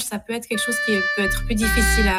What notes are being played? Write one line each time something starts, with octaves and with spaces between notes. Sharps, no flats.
D5
D1
A#1 G4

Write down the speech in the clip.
Ça peut être quelque chose qui peut être plus difficile à